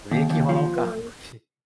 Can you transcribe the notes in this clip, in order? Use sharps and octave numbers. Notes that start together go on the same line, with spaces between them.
D#2
D#2
F3